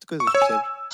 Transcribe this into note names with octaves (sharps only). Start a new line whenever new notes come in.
C#6
E6
C#5
G#5